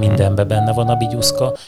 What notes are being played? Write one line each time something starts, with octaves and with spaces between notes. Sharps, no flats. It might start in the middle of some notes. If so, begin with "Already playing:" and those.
Already playing: C#5
E2
D2 E5
D3
D3 F#5
D2
D2 F#5
D3 D5
D3 C#5
C#5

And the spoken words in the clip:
mindenben benne van a bigyuszka.